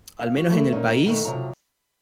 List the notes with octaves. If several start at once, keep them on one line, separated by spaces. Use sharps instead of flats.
F5
F#4
E3 A3 A#3 E4
A#2 A#3 C#4 D#4
B2 D#3 G#3 A3
C3 F3 F#3 A#5